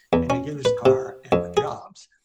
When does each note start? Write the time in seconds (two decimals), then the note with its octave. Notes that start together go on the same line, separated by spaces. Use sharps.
0.13 E2
0.30 C#4
0.65 B4
0.86 C3
1.32 F2
1.57 G#4